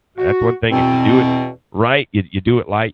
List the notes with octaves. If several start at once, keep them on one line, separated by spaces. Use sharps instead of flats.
F#4
E2 B2 C4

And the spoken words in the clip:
That's one thing. If you do it right, you, you do it light.